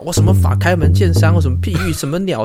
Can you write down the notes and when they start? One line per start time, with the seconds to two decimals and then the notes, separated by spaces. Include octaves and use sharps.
0.17 G#2
0.28 G2
0.39 F2
0.50 G2
0.83 F2
0.94 G2
1.06 F2
1.16 G#2
1.28 G2
1.39 F2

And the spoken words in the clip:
我什么法？开门见山，我什么譬喻？什么鸟？